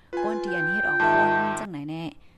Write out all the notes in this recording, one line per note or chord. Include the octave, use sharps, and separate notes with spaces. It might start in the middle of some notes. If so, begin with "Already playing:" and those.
F4 B4 G#5
G5
G#2 D#3 E5 A5